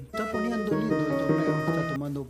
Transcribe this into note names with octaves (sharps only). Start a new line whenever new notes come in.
A3 E5
F#3 D#5
A3 D#5
D#3 C#5
D#3 D#5
C#4
D#3
D#3
E3